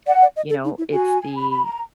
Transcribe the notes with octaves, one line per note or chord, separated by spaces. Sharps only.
D5 F#5
D5
D#5
A4
D#4
E4
F#4 G#5
G#5
B5
B5
A#5